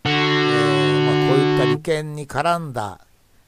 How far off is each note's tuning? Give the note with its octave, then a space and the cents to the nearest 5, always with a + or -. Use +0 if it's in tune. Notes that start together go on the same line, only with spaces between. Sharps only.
D3 +15 F#4 +0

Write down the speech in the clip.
えー、まあ、こういった利権に絡んだ